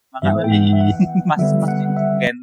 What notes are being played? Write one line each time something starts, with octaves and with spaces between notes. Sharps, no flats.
E3 B3 E5
G5
F#5
E5
F#5
D3 G3 B3 E5
F#5
E5